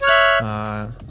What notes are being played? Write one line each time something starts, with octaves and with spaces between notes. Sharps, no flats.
C#5 E5 F6 F#6